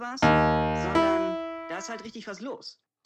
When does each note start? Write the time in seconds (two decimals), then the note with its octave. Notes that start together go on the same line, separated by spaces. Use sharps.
0.22 D#2
0.95 E4